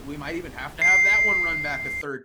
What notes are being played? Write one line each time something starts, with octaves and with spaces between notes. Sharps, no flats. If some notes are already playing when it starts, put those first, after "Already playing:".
C7